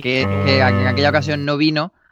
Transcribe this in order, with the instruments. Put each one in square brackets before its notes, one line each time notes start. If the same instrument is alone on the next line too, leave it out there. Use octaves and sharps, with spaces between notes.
[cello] G2